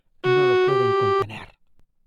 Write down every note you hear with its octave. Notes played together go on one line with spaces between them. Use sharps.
F#4
G4